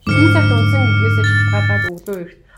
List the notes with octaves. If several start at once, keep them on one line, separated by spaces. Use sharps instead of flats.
F2 G#2 D3 D6 F6 C#7
A6